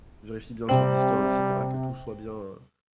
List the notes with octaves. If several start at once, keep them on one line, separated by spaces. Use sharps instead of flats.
C3 G3 C4 F#7